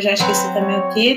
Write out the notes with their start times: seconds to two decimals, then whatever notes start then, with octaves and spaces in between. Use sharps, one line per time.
0.19 F#3 C4 B4
0.58 C#5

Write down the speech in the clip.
já esqueci também o que,